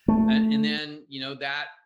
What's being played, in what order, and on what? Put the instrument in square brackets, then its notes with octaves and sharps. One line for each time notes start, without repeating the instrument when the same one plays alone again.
[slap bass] A3